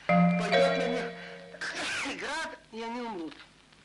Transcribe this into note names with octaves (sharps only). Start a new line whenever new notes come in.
F3 F5
A#4 C#5 E5 F5